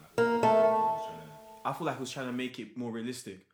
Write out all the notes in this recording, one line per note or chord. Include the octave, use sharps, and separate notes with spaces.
A#3
A3